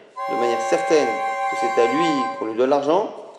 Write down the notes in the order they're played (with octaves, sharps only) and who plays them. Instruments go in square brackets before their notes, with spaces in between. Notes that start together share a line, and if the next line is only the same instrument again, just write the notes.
[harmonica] C#5 G5 C6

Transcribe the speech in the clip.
de manière certaine que c'est à lui qu'on lui doit l'argent,